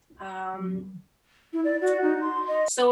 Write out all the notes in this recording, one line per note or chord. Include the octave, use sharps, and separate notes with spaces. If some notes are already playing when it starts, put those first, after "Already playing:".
E4
D5
F#4
D#4
C6
D#5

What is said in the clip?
Um, mm. So